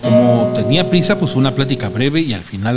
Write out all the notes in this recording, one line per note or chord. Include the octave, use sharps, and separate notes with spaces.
B2 F#3 G#3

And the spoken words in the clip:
como tenía prisa, pues una plática breve y al final